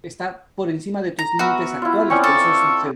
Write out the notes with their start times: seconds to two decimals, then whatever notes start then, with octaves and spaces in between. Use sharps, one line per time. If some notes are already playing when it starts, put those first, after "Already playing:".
1.19 A#5
1.39 B3 F#4 A#4 E5
1.82 E4 F4
2.10 C4 C#4 D5 C#6
2.24 A4 D5 C#6